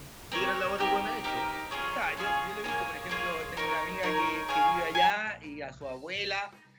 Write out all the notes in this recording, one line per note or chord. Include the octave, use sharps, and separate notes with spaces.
C4 G4 A#4 C#5
C4 D#4 G4 A#4
C4 D#4 G4 A#4
C#4 F4 G#4 C#5
C#4 F4 G#4 C#5
A#3 F4 G#4 C#5
A#3 F4 G#4 C#5
D#4 A#4 C#5
D#4 A#4 C#5
G#4 C#5 F5 G#5
G#5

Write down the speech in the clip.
qué gran labor el weón ha hecho. O sea, yo, yo lo he visto, por ejemplo, tengo una amiga que, que vive allá y a su abuela